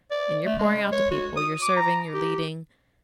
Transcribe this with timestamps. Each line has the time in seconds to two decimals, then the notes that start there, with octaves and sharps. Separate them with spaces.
0.11 D5
0.45 A3
0.58 G#3
0.92 C#5
1.11 F#4
1.36 D#6
1.62 D6
1.77 A#5
2.14 G4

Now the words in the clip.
and you're pouring out to people, you're serving, you're leading,